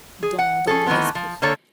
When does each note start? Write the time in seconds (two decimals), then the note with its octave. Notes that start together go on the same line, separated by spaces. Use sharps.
0.23 G#4
0.39 F#5
0.67 C#4 G#4 A4
0.86 D#3 E3 A3 B3 C4
1.15 F3
1.42 D3 A#3 A4 C#5